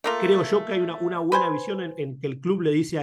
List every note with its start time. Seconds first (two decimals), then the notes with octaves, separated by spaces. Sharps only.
0.04 A3 A#3 F4
1.32 B4 C5 G#5